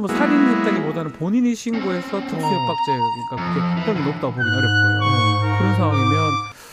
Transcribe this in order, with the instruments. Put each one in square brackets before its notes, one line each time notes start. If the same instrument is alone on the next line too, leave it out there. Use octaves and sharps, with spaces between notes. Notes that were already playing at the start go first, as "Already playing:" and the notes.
[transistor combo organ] F#3 G#3 A#3 B3 E4
[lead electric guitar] C4 C#4
A#5
F2
E3
D3 E3
[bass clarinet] G#2 [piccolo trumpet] F#6
[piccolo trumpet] C#6
A#4
D6